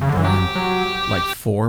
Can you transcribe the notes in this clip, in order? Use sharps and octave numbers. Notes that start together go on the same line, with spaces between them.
C#3
D3
E3
F#3 G4
F#3